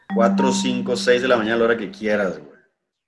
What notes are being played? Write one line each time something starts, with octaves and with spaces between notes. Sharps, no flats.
G3
A#5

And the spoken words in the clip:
4, 5, 6 de la mañana a la hora que quieras, güey.